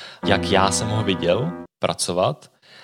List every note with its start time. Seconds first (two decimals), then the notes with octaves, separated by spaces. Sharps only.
0.23 F2 B3